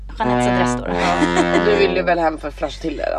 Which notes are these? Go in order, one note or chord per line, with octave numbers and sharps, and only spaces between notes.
B2
F2